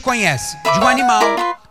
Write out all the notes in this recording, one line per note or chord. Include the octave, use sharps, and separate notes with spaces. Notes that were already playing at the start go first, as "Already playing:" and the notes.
G#5
B4 E5 B5 D6
C#5 E5 F5 G5
F#5
E4 A#4 D5 D6
F4 B4 C6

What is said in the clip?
conhece, de um animal,